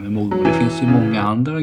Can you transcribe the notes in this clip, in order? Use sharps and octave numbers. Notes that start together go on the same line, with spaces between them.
F#3
E3
C#3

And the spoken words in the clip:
med mormor, det finns ju många andra